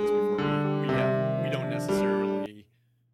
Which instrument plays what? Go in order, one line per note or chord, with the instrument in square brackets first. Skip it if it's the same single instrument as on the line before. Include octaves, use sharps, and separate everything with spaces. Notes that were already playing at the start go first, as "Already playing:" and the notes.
Already playing: [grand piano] G#3 [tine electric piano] D4 D5
[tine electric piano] G3
[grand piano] D3 [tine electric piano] G3
[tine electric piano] G4
[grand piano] C3 [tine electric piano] G3
[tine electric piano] D#3
F3
D4
[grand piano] G3 [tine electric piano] D4
[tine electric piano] D5